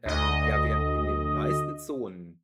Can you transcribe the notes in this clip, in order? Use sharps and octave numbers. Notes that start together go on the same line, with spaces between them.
D2 D#5